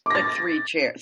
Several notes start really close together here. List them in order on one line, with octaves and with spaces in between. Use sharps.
D6 A#6 A6